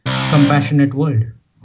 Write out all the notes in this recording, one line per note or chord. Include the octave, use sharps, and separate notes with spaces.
C2